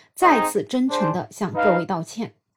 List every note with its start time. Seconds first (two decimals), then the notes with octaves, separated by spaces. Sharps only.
0.23 G#3 C4 D#4
0.89 D4 G#4 C5
1.54 D#4 B4 F5